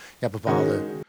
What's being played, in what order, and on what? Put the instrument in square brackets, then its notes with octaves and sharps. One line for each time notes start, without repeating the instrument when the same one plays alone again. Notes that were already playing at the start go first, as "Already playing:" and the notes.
[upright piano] D#3 G#3 C#4 F#4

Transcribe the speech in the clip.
ja, bepaalde